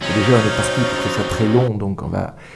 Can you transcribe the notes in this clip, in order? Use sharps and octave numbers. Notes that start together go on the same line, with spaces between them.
F#3 C4 C#4 D#4 F4